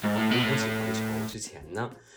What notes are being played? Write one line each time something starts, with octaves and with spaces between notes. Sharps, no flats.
G#2
A2
B2
A2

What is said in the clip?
无补给环球之前呢。